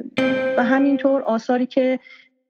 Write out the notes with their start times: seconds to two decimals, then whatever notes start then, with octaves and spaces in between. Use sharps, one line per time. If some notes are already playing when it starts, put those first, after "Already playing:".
0.18 C4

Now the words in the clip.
و همینطور آثاری که